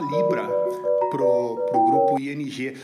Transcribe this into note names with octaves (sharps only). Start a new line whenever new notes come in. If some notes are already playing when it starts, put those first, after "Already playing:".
Already playing: B5
A#4 D5
F#4
B4 D5
F#4
B4 D5
F#4 A#5
B4 D5
F#4
B4 D5
E4 G5
A#4 C#5